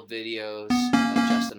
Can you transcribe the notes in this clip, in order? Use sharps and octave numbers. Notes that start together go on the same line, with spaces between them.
B3
A#3 C#4
A#3 C#4
A#3